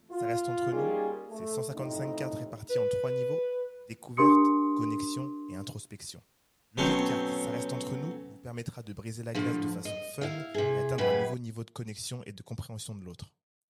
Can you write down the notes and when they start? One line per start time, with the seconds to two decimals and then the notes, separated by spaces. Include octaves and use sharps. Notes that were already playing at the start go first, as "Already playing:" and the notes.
0.11 F4
0.72 G3 A#3 C#4 D#4 F4 G#4
1.30 A3
1.74 F2 A2 C3 C4 D#4
2.70 B4
4.17 D4 G4 A#4 C6 D#6 C#7
6.78 B2 F#3 A3 C4 C#4 G5
9.35 A2 D3 F3
9.85 D#5
10.21 E4 F5
10.54 C3 G#4
10.98 F#2 C#3 G4 B4 G#5